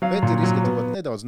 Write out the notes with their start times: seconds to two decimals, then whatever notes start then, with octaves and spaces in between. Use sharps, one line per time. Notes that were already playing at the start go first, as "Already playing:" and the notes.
0.02 F#3 F5
0.23 A#2
0.43 F#3
0.64 B3